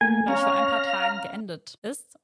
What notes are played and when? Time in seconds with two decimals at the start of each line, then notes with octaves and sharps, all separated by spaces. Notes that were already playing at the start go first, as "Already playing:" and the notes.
0.01 A3 A#3 G#5
0.28 C#4 F5 A#5 F6